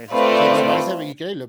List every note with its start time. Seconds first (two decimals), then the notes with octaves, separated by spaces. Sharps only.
0.12 A3 C4 F4 B4 D5